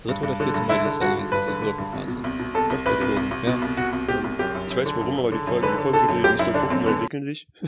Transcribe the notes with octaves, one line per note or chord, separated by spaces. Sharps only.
G2
G2
D3
G2
D3 E4
D3
G2 F#4
D3
G2 B4
D3
D3
G2
C2
B2
C2
B2
C2 A4
C2
C2 B4
C2
C2
C2
B2
C2
B2 F#4
C2
B2 G4
C2
F#2 G4
F#2
F#2
D3
F#2
F#2
D3
F#2
D3 B4
D3
D3 A4
F#2
F#2 G4
F#2 E4
D3 D4
F#2 C4
D3 B3